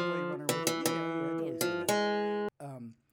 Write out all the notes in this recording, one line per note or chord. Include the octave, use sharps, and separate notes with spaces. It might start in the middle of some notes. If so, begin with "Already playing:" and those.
Already playing: F3
E3
E3
E3
F3
G#3